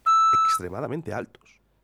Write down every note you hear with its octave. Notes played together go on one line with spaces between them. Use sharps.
E6